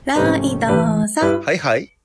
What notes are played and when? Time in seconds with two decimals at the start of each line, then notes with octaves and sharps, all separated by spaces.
0.18 G#2 C3 D#3 F3 A3 C#4
0.64 A2 E3 A3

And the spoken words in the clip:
ライドさん、はいはい。